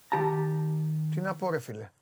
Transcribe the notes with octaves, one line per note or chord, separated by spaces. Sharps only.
D#3 G4 A5 A#5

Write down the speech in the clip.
Τι να πω, ρε φίλε.